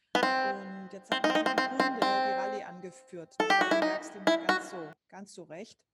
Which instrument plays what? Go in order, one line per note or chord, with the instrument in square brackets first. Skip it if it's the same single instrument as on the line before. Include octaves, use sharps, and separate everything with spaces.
[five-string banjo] B3
C4
C4
D#4
C4
D#4
C4
C4
C4
C4
A4
G4
F#4
E4
D#4
E4
F#4